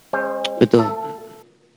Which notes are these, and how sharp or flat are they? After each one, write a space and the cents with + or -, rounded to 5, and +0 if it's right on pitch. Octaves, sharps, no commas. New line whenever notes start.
G#3 -25 C#4 -40 C5 +0
A3 +30 A4 +0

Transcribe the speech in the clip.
Betul.